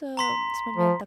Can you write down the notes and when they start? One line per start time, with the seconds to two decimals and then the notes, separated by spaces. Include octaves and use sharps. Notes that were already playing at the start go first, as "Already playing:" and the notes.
0.17 A#5 C6 B6
0.76 F3